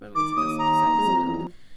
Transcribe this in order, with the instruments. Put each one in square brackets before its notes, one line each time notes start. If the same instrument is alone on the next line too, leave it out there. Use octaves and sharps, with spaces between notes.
[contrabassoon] D#3 [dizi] D6
[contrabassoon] D#2 [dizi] D#6
[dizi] A#5
[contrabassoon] D#2
F2
E2